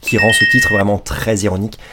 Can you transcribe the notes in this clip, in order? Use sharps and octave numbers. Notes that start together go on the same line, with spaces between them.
E7
A#6
G7
A#6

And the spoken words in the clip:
qui rend ce titre vraiment très ironique.